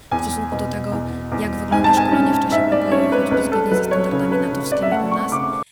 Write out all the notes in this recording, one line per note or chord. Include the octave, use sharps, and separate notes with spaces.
E2 G#5
B2
E2
E2
G#2 G#5
A5
G#5
C#4
G#2 E5
D5
C#4 C#5
B4
C#2 B4
A4
F#3 B4
C#5
C#3
B4
C#3
D5
E5
A3 F#5
C#6
C#3 D6